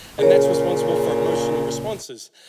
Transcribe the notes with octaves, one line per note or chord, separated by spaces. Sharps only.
A#2 C#3 G#4 A#4 C#5